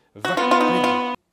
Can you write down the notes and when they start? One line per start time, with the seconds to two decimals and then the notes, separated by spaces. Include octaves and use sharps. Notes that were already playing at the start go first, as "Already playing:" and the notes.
0.25 F#4
0.37 B3 F4
0.51 F4
0.61 D#4
0.84 F4